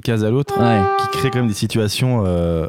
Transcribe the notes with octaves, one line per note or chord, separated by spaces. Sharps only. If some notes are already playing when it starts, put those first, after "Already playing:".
G4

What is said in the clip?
case à l'autre. ouais. qui crée quand même des situations